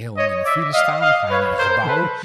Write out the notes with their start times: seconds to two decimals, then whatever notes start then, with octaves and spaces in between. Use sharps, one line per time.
0.17 C#5 D#5
0.45 D5 E5
0.74 D#5 F5
1.02 D#5 F5
1.30 B4 C#5
1.59 A#4 C5
1.87 A4 B4